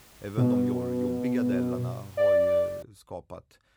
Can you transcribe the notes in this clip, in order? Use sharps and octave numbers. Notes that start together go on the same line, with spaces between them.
B2
D5